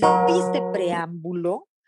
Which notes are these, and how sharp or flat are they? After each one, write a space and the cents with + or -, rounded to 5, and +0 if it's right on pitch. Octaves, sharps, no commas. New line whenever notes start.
F#3 -25 A#4 +25